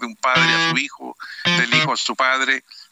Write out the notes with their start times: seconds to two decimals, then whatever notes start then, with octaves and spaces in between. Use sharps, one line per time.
0.36 E3
1.47 F3
1.73 D#3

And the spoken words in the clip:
de un padre a su hijo, del hijo a su padre,